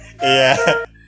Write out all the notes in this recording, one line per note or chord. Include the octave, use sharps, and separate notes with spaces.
F5
E5
A#4